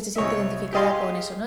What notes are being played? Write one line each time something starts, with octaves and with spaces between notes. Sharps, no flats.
C2 C#5 D#5 E5
G4 G#4 D#5 F5 C6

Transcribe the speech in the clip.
se siente identificada con eso, ¿no?